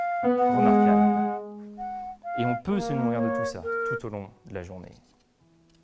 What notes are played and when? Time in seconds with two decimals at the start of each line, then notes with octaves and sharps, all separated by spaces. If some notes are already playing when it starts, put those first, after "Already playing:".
Already playing: F5
0.23 B3
0.38 F#5
0.54 G#3
1.78 F#5
2.24 F5
2.70 A#3
3.16 C#5
3.63 A#4